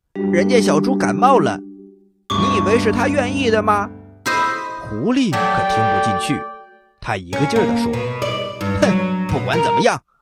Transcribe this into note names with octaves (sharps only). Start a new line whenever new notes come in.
G3 D4 F#4 G4
D2 G2 B2 C#6 D6
E4 C5 D#5
F#3 A3 D5 G5
C#4
A#3
B2
D5
G2
F#3
B2
A#4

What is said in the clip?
：“人家小猪感冒了，你以为是他愿意的吗？”狐狸可听不进去，他一个劲儿的说：“哼，不管怎么样，